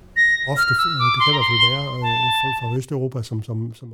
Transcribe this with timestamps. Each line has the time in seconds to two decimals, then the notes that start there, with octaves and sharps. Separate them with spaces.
0.17 A#6
0.57 F6
0.78 E6
0.99 D6
1.20 C6
1.32 A#5
1.40 C6
2.02 A5